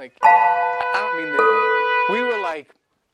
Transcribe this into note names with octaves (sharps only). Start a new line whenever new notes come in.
B4 F5 A5 B5
A4